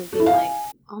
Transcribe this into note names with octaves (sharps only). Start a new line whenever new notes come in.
A4
E4
F5
G#5